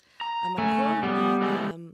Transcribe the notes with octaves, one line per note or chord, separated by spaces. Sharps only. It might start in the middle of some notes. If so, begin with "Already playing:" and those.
A#5
C#3 A3 G#5
G3 B3
C#3 G#3 A3